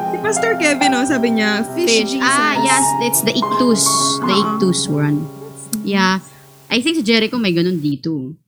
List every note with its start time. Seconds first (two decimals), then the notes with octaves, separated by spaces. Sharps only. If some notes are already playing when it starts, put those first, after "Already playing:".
Already playing: C3 F3 G#3 G5 G#5
0.22 C3
0.36 F5
0.52 C3
0.80 G3 G5
1.10 C3
1.38 G3
1.67 C3
1.97 G3
2.26 C3
2.55 C#3 A#5
2.69 G#5
2.82 C#3 A#5
3.13 E3
3.42 G#3 C6
3.72 C#3
3.86 C#6
4.00 C#3
4.24 C6
4.30 G3 C#6
4.59 C#3
4.88 G3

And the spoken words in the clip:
Si Pastor Kevin, oh, sabi niya, Fish, Fish. Jesus. Ah, yes. It's the Ictus. The Oo. Ictus one. That's nice. Yeah. I think si Jericho may ganun dito.